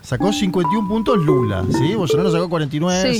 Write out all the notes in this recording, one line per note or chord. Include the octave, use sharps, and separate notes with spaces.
D4
B5
G#4
F#4
E4
A4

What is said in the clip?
Sacó 51 puntos Lula, ¿sí? Bolsonaro sacó 49, Sí.